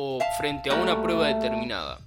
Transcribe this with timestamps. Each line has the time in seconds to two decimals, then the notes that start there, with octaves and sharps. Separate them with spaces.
0.20 E5 F5 A5
0.70 G3 A3 A#3 F#4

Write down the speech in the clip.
frente a una prueba determinada.